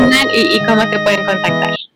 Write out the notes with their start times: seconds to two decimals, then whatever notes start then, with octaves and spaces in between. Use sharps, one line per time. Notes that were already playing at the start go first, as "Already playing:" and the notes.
Already playing: A2 G#3 C#4 D#5
0.57 G#2 D#3 G#3
1.48 E3 G#3 B3 E4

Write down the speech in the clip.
final y, y, cómo te pueden contactar.